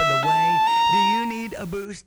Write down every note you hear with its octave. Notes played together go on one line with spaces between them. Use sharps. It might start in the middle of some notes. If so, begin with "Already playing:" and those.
Already playing: E5
A5
A#5